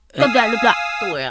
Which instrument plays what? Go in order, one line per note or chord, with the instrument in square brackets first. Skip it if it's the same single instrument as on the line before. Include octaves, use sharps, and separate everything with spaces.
[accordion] F5 G#5 D#6 E6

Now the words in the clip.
对不对？对不对？对啊。